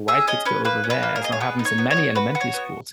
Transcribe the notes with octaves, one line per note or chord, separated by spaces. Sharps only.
G#4 E5
C#4 D#5
C#4 B4
A#3 B4
C#4
B4
A#3
A#4
G#4 D#5
C#5
B3 B4
D#4
C#5
B3
C#5
F#4
F#4 B4
F#4
C#5
B3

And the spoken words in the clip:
white kids go over there, as now happens in many elementary schools,